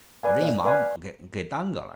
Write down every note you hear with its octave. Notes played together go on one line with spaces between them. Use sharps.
B4 D5 F5 G#5
B4 D5 F5 G#5